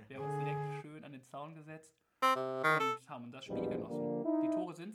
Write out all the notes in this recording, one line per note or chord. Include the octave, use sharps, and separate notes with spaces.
D3 G#4
C4
C3
D#3
A4
A#1 E2 G#2 B2 F3 G3
D3 F3 G3 A#3
D#4 E4